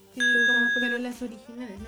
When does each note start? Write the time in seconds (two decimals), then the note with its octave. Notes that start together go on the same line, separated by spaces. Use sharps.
0.20 G#6